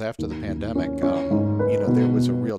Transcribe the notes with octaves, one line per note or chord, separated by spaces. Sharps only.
D#2
D#2
C#4
C#4
G#2
B4
B2
B2